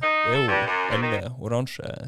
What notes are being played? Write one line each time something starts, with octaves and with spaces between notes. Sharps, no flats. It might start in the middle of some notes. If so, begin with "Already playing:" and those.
D#4
A4
G2
F#2
G#2
D#3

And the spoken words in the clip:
det er jo elleve oransje